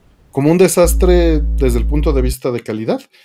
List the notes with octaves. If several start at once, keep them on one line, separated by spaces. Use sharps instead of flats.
A1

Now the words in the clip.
como un desastre desde el punto de vista de calidad,